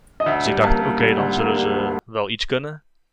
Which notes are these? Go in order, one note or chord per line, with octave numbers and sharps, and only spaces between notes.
D#5
D2 E5
G3
A#3 A5
A#3
G3
D3
A#3
G3
D2